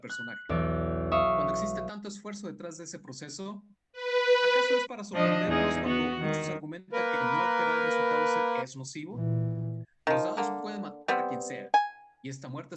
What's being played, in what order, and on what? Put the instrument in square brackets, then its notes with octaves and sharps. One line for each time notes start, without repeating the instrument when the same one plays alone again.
[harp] F#6
B1 E2 D5
E5 F5 C#6 D#6
[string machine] B4
[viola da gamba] F3 D4 D#5
E2 D#4 G#4
B3 F#4
D#3
[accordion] A#3 A#4 B4
[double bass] A#2 E3
[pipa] D#3 F3
D3 A#3
G3 B3 C4
G#5